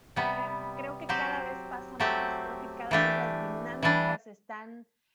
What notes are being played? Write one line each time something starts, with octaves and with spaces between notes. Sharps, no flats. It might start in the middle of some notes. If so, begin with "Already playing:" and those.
C3 G3 B3
F#3 C4 G4
F#3 A3 C4 G4
E3 A3 D4 G4
E3 G3 D4